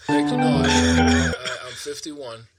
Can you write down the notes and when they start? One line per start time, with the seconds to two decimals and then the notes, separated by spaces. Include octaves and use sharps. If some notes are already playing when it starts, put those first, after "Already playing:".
0.09 D3 A5
0.31 B3
0.38 G5
0.54 E2
0.68 A5
0.75 B3
0.98 E2 G5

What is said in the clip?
Thank you. No, I, I, I, I'm 51.